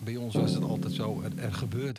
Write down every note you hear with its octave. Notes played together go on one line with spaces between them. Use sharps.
D3 F3 F#3 A3 C4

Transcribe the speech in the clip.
bij ons was het altijd zo, er, er gebeurt